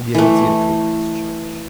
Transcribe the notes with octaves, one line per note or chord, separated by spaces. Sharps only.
E3 A3